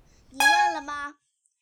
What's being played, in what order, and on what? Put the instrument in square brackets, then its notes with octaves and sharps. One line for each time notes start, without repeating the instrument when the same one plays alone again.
[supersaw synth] G#5